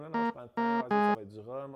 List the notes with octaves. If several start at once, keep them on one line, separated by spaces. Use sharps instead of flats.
A#3
A#3
G#3